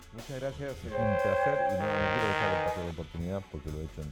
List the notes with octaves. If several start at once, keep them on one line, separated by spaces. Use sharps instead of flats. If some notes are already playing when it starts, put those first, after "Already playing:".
C5 C#5 G5
D#3 C5
B4 D#5 G#5